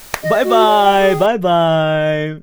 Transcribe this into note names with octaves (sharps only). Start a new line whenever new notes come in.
D#5
F#4
D5
G5
G#4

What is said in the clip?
Bye bye, bye bye.